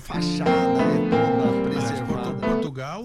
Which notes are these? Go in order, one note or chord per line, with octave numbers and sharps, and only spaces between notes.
D3 F3
F#2 A#3 C4
D3 F3 A3 B3
A#2 A#3 C4
G3
A#2
G3
A3 B3